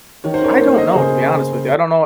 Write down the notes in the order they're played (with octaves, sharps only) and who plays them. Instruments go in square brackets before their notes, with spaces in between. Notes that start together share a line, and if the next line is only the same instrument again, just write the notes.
[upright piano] D#3 C#5
C5
C#4 A#4 C#5
A#3 C5
C#5
A#3 C5 D#5
C#3 G#4 C5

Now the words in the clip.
I don't know to be honest with you. I don't know.